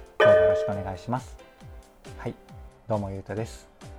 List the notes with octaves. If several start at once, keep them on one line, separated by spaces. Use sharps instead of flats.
A4 C#5 D#5